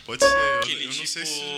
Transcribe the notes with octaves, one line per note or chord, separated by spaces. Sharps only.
C#5